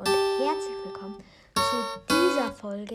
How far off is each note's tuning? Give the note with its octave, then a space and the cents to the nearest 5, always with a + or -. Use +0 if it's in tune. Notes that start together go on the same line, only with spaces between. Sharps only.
G4 +0 A5 +0
A#4 -45 C#5 +0
C#4 +0 B4 +30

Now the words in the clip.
und herzlich willkommen zu dieser Folge